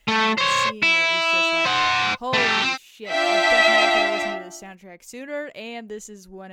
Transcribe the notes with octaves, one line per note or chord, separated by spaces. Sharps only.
A3
C5 C#5
E4
C5 F#5
A3 G4
C4
D4 F4 E5 F5 G5 B6